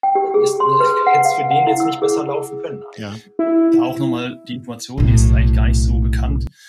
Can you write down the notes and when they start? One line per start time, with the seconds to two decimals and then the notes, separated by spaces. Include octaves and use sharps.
0.03 G5
0.15 G4
0.34 G#4
0.60 C6
0.80 B4
1.07 F#5
1.25 F5
1.51 F#5
1.67 E4
1.80 E6
2.02 G#4
3.39 E4
4.97 B1 A2